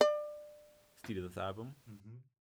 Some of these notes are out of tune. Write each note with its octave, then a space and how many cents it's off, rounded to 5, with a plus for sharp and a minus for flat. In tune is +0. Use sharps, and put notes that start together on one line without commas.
D5 +25